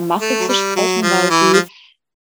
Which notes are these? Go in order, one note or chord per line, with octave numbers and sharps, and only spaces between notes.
A3
F#3
G3
F#3
F3
E3
F3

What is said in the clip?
Masse zu sprechen, weil sie